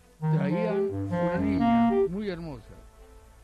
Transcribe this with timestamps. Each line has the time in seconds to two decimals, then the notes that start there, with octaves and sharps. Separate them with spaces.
0.22 D#3
0.37 F#3
0.50 F3
0.70 G4
0.91 G2
1.10 F3
1.37 F#2
1.59 A#3
1.91 G4